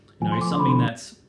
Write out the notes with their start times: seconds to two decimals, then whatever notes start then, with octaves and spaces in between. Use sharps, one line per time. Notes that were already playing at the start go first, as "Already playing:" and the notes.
0.21 F3 G#5
0.32 C6
0.36 A3 D6
0.51 D3 C6
0.59 B5
0.66 E4 C6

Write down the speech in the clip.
you know, something that's